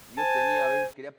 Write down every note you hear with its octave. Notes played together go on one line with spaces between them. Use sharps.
C5 G#5 A5